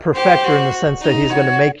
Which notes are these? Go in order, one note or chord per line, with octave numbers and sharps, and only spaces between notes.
G4 C5
F#4
D#4
F#4 C#5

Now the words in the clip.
perfecter in the sense that he's going to make